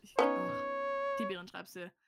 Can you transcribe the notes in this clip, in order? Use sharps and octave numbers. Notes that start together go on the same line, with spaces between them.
B3 C#4 D#4 C#5